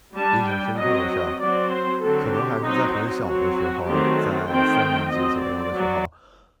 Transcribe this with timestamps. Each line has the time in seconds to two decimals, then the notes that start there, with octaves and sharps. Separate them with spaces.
0.15 G3 D4 A5
0.46 G5
0.77 F#3 C4 D#5
1.39 F#3 C4 D5
1.70 C5
2.01 D3 F#3 C4 A4
2.32 G4
2.62 F#3 C4 D#4
2.93 D#4
3.24 F#3 C4 F#4
3.56 F#4
3.86 D#3 F#3 A3 C4 G4
4.17 A4
4.48 D#3 A3 C4 G5
5.10 F#3 C4 D#5
5.41 D5
5.72 F#3